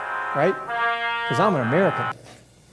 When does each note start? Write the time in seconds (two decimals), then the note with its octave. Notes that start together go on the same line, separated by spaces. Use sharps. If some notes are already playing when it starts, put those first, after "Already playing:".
Already playing: F2 C#3 F#3 G#3 C4
0.68 A#3
1.56 A#1 G#2 F#3 G#3 C4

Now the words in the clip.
right? Because I'm an American.